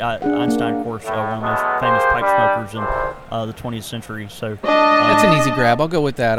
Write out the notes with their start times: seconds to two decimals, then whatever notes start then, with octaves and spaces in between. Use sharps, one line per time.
0.22 D4 G#4 F#5
0.48 A#3
1.04 A2
1.41 B2 F#3 G#3 A3 B3
1.81 A#3 G4 G#4 C5
2.21 G3 D4
2.75 G#1 G2 C3 E3 D4 C5
4.66 D4 D#5 A5